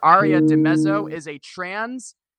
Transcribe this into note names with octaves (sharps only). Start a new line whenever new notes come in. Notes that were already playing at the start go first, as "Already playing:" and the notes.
D3 A#3 D#4 A#4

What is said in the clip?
Aria DiMezzo is a trans